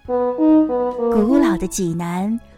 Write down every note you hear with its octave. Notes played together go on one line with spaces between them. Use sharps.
B3
D#4
B3
A#3
E4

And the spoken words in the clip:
古老的济南，